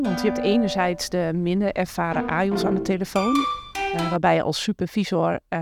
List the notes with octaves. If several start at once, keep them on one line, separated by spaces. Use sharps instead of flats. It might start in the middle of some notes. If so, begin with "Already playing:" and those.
B3 D5 F5 G5
A#3 B3
C2 F3 A3 F4
D6
D6
G4
E4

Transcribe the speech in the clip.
Want je hebt enerzijds de minder ervaren AIOS aan de telefoon. Uh, waarbij je als supervisor